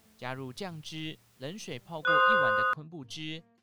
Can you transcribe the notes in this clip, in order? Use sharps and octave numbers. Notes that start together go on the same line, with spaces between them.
C5 D#6 F#6